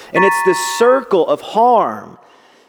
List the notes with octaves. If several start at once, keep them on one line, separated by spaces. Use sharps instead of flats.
A#5 C#6 A6 B6 D#7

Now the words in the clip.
And it's this circle of harm.